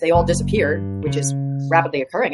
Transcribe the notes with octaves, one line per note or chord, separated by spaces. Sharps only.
F#1
G2
C#3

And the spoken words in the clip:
they all disappeared, which is rapidly occurring